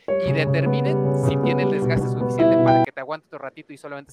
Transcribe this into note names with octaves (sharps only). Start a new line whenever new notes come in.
G3 C#5
C#3
C#3
B3
G3
C#3
C#3
B3
G3
B2
B2
B3
G3 E4 E5
B2
G5